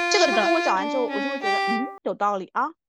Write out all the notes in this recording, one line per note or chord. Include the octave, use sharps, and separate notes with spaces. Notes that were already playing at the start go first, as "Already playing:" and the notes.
Already playing: F4
D4
C#4
G4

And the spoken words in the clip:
这个他跟我讲完之后，我就会觉得嗯有道理啊。